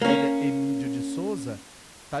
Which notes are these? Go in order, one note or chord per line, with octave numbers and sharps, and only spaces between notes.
A#3 C#4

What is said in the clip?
dele é Emílio de Souza, está